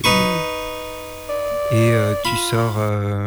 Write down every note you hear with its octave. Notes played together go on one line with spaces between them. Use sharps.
D#4 B4 C#6
D5
F4 B5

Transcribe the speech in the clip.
et, hmm. et tu sors